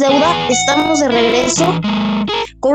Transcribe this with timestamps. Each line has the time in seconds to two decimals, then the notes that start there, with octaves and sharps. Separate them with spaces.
0.09 B3 G#4
0.52 F#5
1.12 E4 F4
1.57 E3 D4
1.84 G#3 A#3
2.29 G#4 A#4